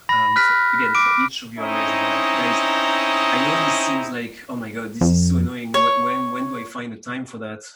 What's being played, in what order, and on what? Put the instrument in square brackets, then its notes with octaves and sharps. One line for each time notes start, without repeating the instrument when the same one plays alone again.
[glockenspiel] B5 A#6
F6 F#6 B6
D6 D7
[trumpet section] C4 C#4 D#4 E4 D#5 A#5
[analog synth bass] F2
[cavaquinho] C#5